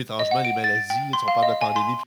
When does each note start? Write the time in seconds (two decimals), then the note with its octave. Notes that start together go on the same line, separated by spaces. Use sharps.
0.19 D#5
0.31 F#5
0.45 D7
0.64 A6
0.90 G5
1.13 C6
1.28 F5
1.43 D#5
1.61 G#5
1.76 C6